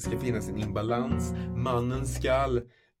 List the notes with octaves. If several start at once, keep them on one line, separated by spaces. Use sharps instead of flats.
D#1 C#3 F#3
A#3
E2 A#2 F3 F#3
B1